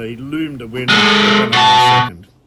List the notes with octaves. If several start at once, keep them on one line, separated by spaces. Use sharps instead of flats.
G#3 A4
B2 A5